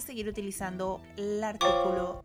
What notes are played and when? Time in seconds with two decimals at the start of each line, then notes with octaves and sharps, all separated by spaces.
1.61 F3 C#5 G5 C#6 D6